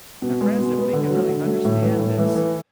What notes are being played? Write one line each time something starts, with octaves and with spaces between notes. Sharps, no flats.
B2
G#3 B3
B2
G#3 B3
D3
F#3 A3
D3
F#3 A3
A2
E3 A3
A2
E3 A3
E3